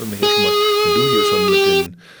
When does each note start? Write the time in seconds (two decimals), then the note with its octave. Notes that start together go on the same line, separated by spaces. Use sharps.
0.23 G#4
1.48 G4